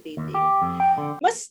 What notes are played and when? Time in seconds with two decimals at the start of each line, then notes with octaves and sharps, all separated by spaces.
0.17 D#2
0.34 G4
0.62 F2
0.80 G5
0.98 D3